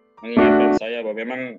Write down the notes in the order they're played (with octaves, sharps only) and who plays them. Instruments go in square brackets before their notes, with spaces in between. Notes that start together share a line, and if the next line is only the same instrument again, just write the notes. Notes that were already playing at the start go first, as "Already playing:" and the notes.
[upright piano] A3 D4 F#4